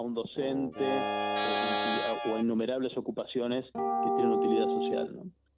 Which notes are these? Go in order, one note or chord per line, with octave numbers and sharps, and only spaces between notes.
D#2
G#2 D5 F5 G#5
C#4
A#3 G4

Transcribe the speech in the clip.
un docente eh, y, o a innumerables ocupaciones que tienen utilidad social.